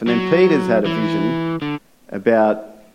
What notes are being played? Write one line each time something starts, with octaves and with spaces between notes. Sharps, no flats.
F#3
E3
D3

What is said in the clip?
And then Peter's had a vision about,